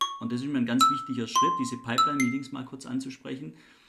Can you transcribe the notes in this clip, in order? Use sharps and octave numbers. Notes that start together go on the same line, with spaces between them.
C#6
E6
C6
E6
C7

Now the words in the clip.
Und das ist mir ein ganz wichtiger Schritt, diese Pipeline-Meetings mal kurz anzusprechen